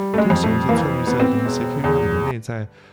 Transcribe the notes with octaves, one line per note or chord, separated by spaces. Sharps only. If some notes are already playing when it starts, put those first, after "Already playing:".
Already playing: G3
A3
G#3
F2
A3
E3 A#3
B3
C4
E1
E2